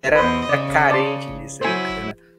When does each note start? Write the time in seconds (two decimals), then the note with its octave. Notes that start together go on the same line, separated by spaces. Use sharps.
0.15 E2 B4 C5 D#5
0.49 C#3 D5
0.90 D5 A5 C6
1.61 F#3 E4 C5 G#5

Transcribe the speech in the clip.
carente disso, é bacana.